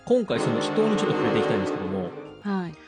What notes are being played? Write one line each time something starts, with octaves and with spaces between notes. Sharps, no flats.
D3 D#3 G#3 C4 D4 F#4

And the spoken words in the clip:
今回その祈祷にちょっと触れていきたいんですけども、はい。